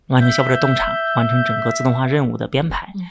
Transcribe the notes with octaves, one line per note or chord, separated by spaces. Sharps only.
E5 G6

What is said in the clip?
完成消费者洞察，完成整个自动化任务的编排。